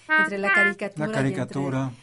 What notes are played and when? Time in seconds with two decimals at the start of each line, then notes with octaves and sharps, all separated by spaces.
0.10 D#4
0.46 G4
0.54 F4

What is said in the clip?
entre la caricatura, la, caricatura.